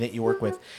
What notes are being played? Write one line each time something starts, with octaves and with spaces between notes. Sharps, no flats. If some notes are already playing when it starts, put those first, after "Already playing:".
G4
F#4